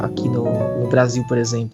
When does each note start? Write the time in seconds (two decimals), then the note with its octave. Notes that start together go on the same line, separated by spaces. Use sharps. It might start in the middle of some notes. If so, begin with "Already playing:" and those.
Already playing: G#1 G#2 F#3
0.15 G#1 G#2 F#3
0.45 C#2 B2 F#3 D#5
0.60 C#5
0.75 C#2 B2 F#3